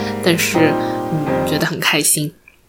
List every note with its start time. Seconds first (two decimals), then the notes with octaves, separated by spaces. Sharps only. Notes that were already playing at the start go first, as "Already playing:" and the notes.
Already playing: G#2 G3 A#3
0.54 A#2 G3 C4 D#4 G4
1.26 F2 D#3 G3 C4